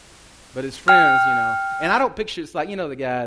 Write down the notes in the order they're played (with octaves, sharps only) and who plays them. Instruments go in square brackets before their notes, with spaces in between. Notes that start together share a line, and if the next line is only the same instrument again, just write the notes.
[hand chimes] G5 F6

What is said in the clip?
But his friends, you know, and I don't picture it's like, you know, the guy